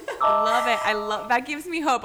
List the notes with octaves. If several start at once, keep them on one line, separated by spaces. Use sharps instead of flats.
D#5 E5 A5 A#5 D6 E6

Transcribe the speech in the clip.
love it. I love that gives me hope,